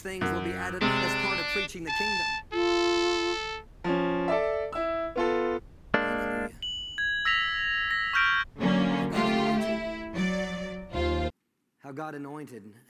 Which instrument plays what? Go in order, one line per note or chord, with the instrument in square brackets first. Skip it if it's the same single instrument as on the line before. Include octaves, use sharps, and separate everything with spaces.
[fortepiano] F#2
[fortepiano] C3 G#3 [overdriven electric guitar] D4
[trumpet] A5
[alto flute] F4 [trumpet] A4
[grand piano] F3 C#4
A4 D5 E5
E4 E6
B3 F4 A4
[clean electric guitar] G#3 A#3 D4
[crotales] F#7
G#6
E6 A#6 B6 F7
A#6
C#6 E6 F6 G6 A#6 D7
[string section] D3 F#3 A#3 C#4
A3 F4 G4
E4
F#3 D5
D#2 F4 C5